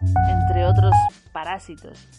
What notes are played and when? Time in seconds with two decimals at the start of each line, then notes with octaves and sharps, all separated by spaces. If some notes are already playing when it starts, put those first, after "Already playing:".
Already playing: F#2
0.16 A#1 F#5
0.41 A#1
0.67 G#2
0.92 G#5